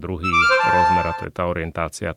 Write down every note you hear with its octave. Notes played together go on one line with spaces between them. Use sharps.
E6
D6
F6
C5
A5